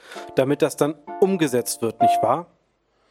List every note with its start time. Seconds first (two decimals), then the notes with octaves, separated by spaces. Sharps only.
0.15 D4 F4 A4 E5
1.07 D4 F4 A4
2.00 D4 F4 A#4 F5